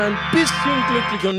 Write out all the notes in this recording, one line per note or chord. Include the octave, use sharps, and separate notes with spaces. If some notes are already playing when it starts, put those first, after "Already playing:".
Already playing: D2 D3 F3
D6
C6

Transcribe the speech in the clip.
ein bisschen glücklich und